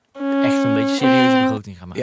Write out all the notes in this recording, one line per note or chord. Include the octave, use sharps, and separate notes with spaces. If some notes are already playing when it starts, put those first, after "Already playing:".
C#4
C4